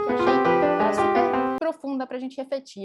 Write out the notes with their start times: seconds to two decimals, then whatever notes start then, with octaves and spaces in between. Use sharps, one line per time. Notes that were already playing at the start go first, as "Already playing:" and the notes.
Already playing: G#4
0.09 B3
0.19 F4
0.27 C4 G4
0.45 F3 G4 B4
0.62 D4
0.80 G#3
0.97 F4 G4
1.16 B3
1.33 C4